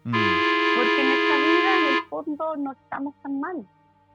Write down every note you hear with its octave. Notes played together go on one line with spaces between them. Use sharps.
E4 F4 G#4